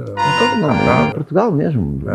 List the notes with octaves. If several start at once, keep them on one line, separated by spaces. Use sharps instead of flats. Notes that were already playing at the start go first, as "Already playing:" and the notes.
F4 B4 A#5
A#3 D4 F4 G5